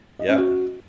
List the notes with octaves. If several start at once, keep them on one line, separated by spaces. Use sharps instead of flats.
D#5
C#4
F#4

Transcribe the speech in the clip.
Yep.